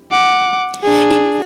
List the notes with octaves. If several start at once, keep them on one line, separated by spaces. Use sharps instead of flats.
F#5 D6
D4 G#4